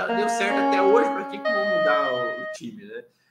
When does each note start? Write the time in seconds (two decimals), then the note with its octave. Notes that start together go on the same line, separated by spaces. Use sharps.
0.09 A#3
0.50 C#4
1.45 D#5